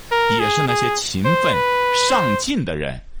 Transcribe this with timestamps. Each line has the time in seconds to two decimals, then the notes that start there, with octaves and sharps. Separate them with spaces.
0.11 A#4
0.39 G#4
0.68 G#4
1.25 C5
1.53 B4
2.09 C5